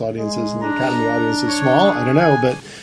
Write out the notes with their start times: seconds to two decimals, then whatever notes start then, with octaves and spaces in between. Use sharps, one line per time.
0.17 G#3
0.63 D4 A#5
1.48 C#5
1.84 G#4
2.13 G#5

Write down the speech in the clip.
audiences and the Academy audience is small. I don't know, but